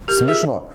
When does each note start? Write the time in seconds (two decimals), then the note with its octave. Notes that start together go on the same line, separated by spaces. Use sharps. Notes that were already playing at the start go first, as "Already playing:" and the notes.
0.08 G4 A#4
0.28 F4 G#4 E5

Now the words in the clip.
Смешно.